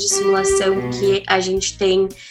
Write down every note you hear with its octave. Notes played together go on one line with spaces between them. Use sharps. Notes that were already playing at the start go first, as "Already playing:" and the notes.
G4
B2